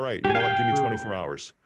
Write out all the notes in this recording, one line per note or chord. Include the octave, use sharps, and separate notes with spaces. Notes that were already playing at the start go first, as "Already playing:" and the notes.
G4
G#5
F5
G5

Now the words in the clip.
right, you know what? Give me 24 hours.